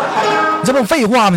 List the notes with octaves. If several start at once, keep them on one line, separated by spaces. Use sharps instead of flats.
G#3
G#4
D#4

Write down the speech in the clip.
这不废话吗？